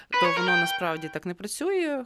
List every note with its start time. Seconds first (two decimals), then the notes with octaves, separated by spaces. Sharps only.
0.14 B4
0.25 C#5
0.37 A#4
0.48 G5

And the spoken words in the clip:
то воно насправді так не працює.